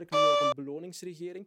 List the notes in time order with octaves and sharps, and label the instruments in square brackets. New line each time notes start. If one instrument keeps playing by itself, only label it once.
[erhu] D5